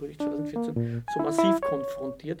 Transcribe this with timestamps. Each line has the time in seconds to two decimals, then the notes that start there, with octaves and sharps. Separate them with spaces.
0.20 D4
0.56 A#3
0.76 A#2
1.08 G#5
1.19 E4
1.38 E4
1.63 C#5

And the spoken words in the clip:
wurde ich 2014 so massiv konfrontiert.